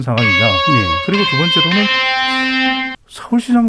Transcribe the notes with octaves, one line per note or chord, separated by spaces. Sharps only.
C#5
C5
C4